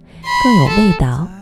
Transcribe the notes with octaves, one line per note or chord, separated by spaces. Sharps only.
B5 C6
A4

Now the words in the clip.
更有味道。